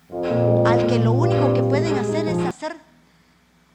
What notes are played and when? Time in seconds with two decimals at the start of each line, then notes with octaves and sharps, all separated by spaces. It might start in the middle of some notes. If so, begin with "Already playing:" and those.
0.12 F2 F4
0.30 A#2
0.47 G#3
0.66 F4
0.83 A#2
1.01 A#2
1.19 G2 G3
1.37 C4
1.56 G3
1.73 G#3
1.91 G#4
2.09 D#4
2.27 F3